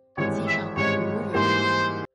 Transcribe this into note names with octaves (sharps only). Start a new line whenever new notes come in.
G#1 G2 E3 G#3 C#4 C#5
E5
G#1 G2 E3 G#3 C#4 C#5
G#2 E3 G3 A#3 C5